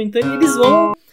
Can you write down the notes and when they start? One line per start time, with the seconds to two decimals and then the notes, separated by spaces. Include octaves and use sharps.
0.22 C#3
0.42 C#4
0.63 G#3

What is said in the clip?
Então eles vão